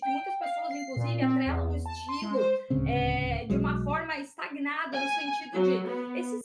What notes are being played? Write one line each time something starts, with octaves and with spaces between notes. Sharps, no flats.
G5
F5
C7
A#2
C4
E2
A5
C6
G#3
C5
D1 C#2 C#3 C4
B1 F#3 G#3
G#5
F#3
B3